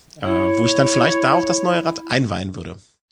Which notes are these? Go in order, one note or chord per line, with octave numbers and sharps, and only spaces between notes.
E4 C#5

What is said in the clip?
äh, wo ich dann vielleicht da auch das neue Rad einweihen würde.